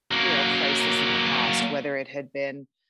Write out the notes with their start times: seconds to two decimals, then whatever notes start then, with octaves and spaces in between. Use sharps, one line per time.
0.11 F#3 A#3